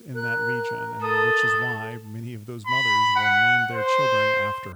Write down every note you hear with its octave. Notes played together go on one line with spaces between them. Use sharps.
A#4 F#6
A4 D#6
B5
F#5
C5